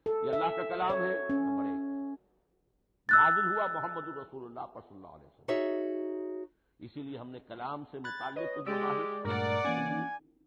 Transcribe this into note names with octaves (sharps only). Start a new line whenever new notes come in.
A4
E5
C#5
C#4
E6 F#6 A6
D#4 F#4 G#4 C#5 E5
B5 F#6 G#6 A6
B4 C#5 D#5
G#3 G4 D5 E6
G2 A#2 A3 A#4 D5 F#5
E3 A#3 C#4 G#5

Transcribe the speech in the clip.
यह अल्लाह का कलाम है, नंबर एक, नाजिल हुआ मोहम्मद रसूलुल्लाह पर वसल्लम। इसीलिए हमने कलाम से मुतालिक कुछ मबाहिस, इल्मी,